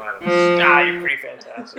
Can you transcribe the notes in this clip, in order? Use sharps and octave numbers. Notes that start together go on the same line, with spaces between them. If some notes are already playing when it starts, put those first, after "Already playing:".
F3